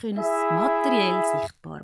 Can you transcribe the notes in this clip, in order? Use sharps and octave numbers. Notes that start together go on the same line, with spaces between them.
E4 G#4 E5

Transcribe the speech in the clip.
können materiell sichtbar